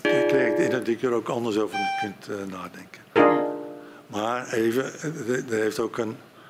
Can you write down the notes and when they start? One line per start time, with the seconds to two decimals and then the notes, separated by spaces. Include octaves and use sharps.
0.05 D#4 F4 G#4 D5
1.72 G5
3.16 D4 D#4 F4 G#4 A#4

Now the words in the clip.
kreeg ik de indruk dat ik er ook anders over kunt eh, nadenken. Ja, Maar even, eh, er heeft ook een